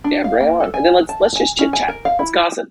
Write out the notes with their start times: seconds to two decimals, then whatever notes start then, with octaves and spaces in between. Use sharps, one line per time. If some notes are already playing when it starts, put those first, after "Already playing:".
0.04 D4
0.24 F5
0.40 A#3
0.60 A4
0.74 G#5
1.09 A5
1.36 G#5
1.59 C#4
1.73 G#5
1.88 A#4
2.05 F5
2.19 E4